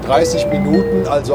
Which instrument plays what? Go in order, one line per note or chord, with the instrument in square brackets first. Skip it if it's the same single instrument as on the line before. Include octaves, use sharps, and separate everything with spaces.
[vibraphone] B4
D5
G3
A#4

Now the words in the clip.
30 Minuten, also